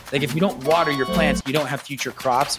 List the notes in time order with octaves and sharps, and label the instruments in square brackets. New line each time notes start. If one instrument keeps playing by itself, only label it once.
[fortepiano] B2
[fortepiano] E4 [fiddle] F#5 C#6
[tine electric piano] A1 F#3 [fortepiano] A3 [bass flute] C5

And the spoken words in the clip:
Like if you don't water your plants, you don't have future crops.